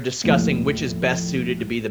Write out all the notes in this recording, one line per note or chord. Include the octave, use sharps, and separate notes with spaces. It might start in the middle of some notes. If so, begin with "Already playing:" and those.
A#1 D#2 A2